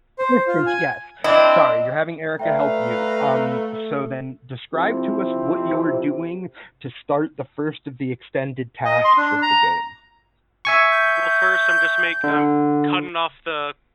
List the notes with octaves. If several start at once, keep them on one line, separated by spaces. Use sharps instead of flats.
C5
F4
G#5
C4 D4 E4 D5 D#5
A3 B4 D5 E5 F5 G5 A#5
F2 C3 C4 E4 G4
D#5
C6
D4
A#5
E5 G#5 C#6
G6
D3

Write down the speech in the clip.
Assistant, yes. Sorry, you're having Erica help you. Um, so then describe to us what you're doing to start the first of the extended tasks of the game. Well, first I'm just make I'm cutting off the